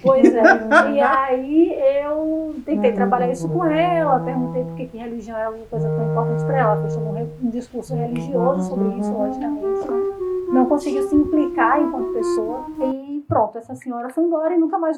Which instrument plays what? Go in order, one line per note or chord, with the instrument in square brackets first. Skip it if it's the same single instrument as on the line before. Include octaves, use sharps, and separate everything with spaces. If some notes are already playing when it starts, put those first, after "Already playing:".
[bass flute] A#3
A#3
A#3
A3
A3
G#3
G3
F3
E3
D#3
E3
D#3
D#3
E3
F3
F#3
G3
G#3
C4
D4
G4
G4
F#4
F4
F#4
G4
F#4
F4
E4
E4
F#4
F4
D#4
D#4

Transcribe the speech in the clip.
Pois é. E aí eu tentei trabalhar isso com ela, perguntei por que, religião era uma coisa tão importante para ela. Ela fez todo um, um discurso religioso sobre isso, logicamente, né? Não conseguiu se implicar enquanto pessoa e pronto, essa senhora foi embora e nunca mais